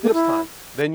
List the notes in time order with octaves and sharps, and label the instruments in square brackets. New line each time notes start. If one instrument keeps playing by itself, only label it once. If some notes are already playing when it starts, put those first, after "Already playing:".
[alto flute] A#3
A4
E4